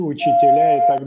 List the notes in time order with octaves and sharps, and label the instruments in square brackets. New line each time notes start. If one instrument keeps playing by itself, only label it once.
[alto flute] F5